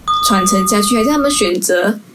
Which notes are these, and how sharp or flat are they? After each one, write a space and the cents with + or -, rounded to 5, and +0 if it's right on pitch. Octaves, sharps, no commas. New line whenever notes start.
D#6 -25